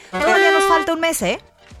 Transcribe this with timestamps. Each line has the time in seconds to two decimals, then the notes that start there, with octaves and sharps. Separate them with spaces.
0.13 F#3
0.20 D4
0.27 A3
0.34 G4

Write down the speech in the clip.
Todavía nos falta un mes, ¿eh?